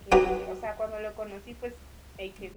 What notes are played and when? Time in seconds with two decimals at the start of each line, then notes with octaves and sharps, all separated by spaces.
0.12 F#3 D#4 F#4 G4 B4